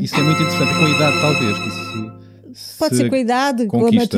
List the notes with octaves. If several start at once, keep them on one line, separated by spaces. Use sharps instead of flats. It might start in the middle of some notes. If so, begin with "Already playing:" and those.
G#1 F3 E6